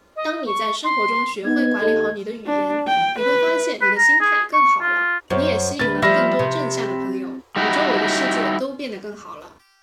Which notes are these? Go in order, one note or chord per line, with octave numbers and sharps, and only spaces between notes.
D#5
C#6
C6
B3 D#4 G#6
D#2 A4 D#5
D4
G5
B4
B4
A#5
G#4
C#6
F4
F#2 C5 C#5
D2 B4 A6
F3 G3 E5 B5 A#6
C3
G3 D#4 E4 F#4